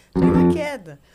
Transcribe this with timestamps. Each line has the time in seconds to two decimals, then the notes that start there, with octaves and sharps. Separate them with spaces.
0.16 F#2
0.22 F2
0.28 G2
0.34 F2